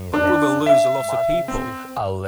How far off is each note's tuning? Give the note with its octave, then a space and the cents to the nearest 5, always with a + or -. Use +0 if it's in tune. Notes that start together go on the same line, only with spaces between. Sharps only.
D4 +10
E5 +25
C4 -10